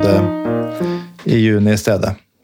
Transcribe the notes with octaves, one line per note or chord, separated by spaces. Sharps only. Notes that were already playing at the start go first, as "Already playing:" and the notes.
Already playing: D#4
F3
A#2
F3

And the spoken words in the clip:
det i juni i stedet.